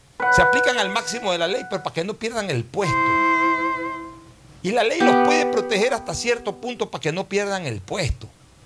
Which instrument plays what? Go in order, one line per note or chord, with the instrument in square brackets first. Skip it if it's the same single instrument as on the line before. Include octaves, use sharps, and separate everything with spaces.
[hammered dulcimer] B4 F#5
[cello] E4 C5
[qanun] B3 G4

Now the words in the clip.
se aplican al máximo de la ley, pero para que no pierdan el puesto. Y la ley los puede proteger hasta cierto punto para que no pierdan el puesto.